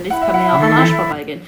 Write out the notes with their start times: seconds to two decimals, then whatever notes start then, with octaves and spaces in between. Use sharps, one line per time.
0.09 E4 F#5
0.22 E4 E5
0.34 F#5
0.42 E5
0.58 A4
0.74 E4
0.89 E4